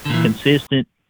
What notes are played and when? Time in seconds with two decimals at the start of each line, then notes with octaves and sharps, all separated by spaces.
0.05 D3
0.10 A#2
0.14 E3